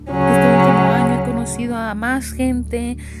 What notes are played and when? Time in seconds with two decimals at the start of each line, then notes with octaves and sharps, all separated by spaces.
0.11 C#3 F#3 C#4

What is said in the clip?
este último año he conocido a más gente